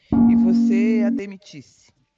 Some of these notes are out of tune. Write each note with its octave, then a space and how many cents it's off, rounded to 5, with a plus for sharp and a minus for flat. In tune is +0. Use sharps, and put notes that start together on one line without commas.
A#3 +0 C#4 +20